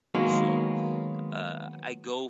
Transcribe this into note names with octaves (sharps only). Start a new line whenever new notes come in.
D#3 F#3 G#3 A#3 B3